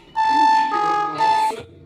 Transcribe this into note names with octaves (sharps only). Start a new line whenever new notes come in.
A5
G#4
A5